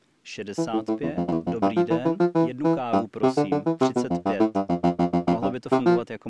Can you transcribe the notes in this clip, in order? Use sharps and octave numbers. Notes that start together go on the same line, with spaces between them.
E3
A2
A2
E2
F2
F2
E2
F2
G2
F3
E3
E3
F3
E3
E3
G2
C3
D3
D3
E3
C3
B2
F2
G2
A2
G2
F2
F2
F2
F2
F2
G2
C3
F3